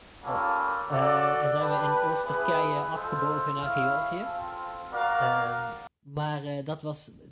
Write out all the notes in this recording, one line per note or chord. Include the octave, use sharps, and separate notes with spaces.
G3 A#3 C#4 F4 A4
F#4 A4 D5
D4 G4 B4
B3 E4 G#4 B4
F4 A4 C5 D#5
E4 G#4 C#5 F5
C4 F4 A4
F#4 A#4 D5 F5